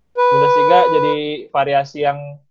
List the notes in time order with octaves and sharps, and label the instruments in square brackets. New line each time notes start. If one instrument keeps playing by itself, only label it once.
[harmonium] B4